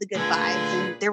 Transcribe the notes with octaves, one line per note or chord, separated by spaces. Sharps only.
A#2 D3 A3 G#4 B4 G#5 B5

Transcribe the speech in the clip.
the good vibes, and there